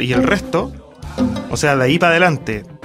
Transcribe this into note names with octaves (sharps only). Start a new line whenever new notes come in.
B3 C4
G#2 B2
D4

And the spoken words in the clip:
Y el resto, o sea, de ahí para adelante,